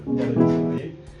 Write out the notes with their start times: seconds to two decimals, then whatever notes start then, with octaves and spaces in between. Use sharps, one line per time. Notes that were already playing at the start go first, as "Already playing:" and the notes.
0.07 B2 G#3 C#4
0.36 E3 G#3 B3 E4